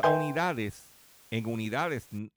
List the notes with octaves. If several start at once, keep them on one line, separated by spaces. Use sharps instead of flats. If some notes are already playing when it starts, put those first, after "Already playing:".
B4 E5 G5 G#5 C6 G6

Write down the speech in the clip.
a unidades, en unidades,